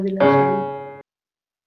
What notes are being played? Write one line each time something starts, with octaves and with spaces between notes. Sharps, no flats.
C#3